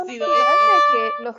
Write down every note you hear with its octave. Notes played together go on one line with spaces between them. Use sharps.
D5